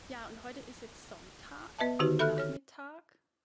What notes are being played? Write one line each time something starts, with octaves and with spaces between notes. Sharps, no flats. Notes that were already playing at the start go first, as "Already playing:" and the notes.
B3 B4 D#5 E5 A5
D3 D#3 D#4 F#4 G4 B4
A4 E5 B5 F6 F#6
C#5 F6